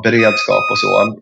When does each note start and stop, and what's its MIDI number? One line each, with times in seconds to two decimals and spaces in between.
0.18 0.44 87
0.51 1.06 87